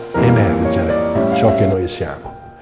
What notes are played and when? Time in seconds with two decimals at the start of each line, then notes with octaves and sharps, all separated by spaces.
0.14 F2 E3 G3 A#3 A#4
0.65 C#5
0.90 D5
1.15 A2 G3 C#4 E5
1.32 F5
1.48 E5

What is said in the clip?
emergere ciò che noi siamo.